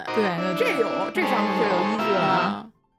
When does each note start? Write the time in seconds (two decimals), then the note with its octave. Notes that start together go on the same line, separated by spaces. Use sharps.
0.07 D#4 F#4 A#4 C5 D#5 D6
0.38 D4 E4
1.22 G#3 D#4 A4 C5 C#5
1.99 A#3 B3 E4 F4 G4 E5